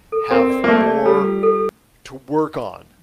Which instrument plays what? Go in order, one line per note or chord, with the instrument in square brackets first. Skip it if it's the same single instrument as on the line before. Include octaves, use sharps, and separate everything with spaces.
[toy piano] A4
[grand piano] C4 [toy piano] A#4
[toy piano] D5
[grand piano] A#3
[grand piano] A3 [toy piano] D5
[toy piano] D5
[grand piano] G3 [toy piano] A4
[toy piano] F4
A4